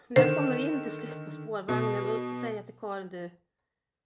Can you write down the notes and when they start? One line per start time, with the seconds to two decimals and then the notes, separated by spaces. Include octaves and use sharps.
0.16 D3 D#3 C5
1.68 B2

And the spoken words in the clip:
När jag kommer in till slut på spårvagnen och säger till Karin du.